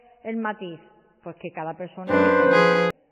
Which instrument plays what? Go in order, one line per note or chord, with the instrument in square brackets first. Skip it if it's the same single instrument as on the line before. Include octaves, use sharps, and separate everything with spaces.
[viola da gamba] F#2 D4 [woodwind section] B4 C5
[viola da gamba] F3 G#4